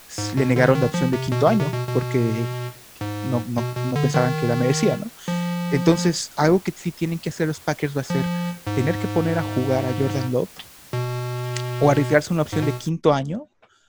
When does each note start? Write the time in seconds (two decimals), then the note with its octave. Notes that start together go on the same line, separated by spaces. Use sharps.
0.18 G#2
0.37 B2
0.56 D3
0.75 D#3
0.94 F3
1.13 C3
1.32 B2
1.46 B2
1.60 C3
1.73 B2
1.88 B2
3.01 G#2
3.58 B2
3.77 B2
3.96 D3
4.14 D#3
5.28 F3
8.10 F3
8.67 G#2
10.93 B2
12.53 G#2
12.62 B2